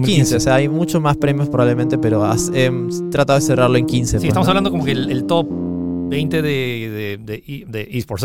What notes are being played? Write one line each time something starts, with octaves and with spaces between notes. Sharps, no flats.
D#3
D3
D3
D3
D#3
F3
D#3
F3
D#3
F2
F2
A2
G2
F2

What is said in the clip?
2015. O sea, hay muchos más premios probablemente, pero has tratado de cerrarlo en 15. Sí, pues, estamos ¿no? hablando como que el, el top 20 de, de, e- esports.